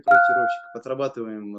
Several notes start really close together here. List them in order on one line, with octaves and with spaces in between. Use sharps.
F5 F6 F#6